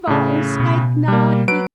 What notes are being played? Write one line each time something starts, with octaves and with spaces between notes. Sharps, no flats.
A2 C#3
B2
G3 A#3
F#3 B4 D7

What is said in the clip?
waar ons kyk na die